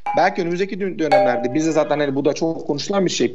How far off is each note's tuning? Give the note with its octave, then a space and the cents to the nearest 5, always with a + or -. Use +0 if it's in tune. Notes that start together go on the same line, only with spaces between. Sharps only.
G#5 -15 B5 +15
D5 +40 G5 +10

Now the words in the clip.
Belki önümüzdeki dönemlerde bizde zaten hani bu da çok konuşulan bir şey.